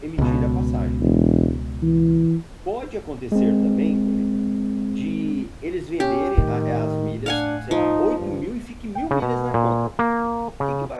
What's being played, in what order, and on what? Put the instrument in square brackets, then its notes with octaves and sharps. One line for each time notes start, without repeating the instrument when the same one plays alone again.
[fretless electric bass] C#2 B2
[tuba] E1
E3
[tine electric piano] G#3 C4
[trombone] C#4 [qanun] G4
[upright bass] A2 [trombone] D#3
[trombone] D4 [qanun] F5 F#5 G#5
[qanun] F3 [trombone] D#4
[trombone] G2
[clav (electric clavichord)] G5
C#3
B2
A#2
A#3
C#3